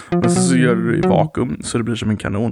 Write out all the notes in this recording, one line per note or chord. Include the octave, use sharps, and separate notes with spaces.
F3
F3
F#3
F3
D#3
F#3
F3
D3
D#3
F#3
D#3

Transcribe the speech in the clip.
Men så, så gör du det i vakuum så det blir som en kanon.